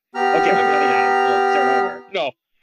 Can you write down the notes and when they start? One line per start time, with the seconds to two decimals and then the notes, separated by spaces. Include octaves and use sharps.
0.15 B3 G4 A#5 F6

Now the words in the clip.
Okay, we'll cut it out. make- We'll start over. No,